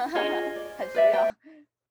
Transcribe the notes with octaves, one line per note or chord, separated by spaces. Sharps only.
F4 G#4 C#5 D#5
D5
C5
B4 D5 E5
G5